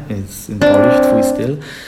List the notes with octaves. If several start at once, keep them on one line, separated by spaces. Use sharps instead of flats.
C4 D4